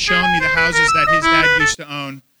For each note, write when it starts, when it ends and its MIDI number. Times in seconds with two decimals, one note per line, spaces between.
0.08 0.23 68
0.23 0.37 80
0.41 0.52 72
0.57 0.68 71
0.74 0.84 70
0.88 1.07 88
1.07 1.17 75
1.23 1.40 64
1.43 1.56 71
1.60 1.68 69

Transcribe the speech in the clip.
showing me the houses that his dad used to own